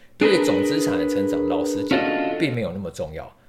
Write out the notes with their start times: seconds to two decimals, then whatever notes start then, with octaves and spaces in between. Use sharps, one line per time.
0.21 D4 G#4 A#4 B4
1.91 C#4 D4 F4 F#4 A4 D#5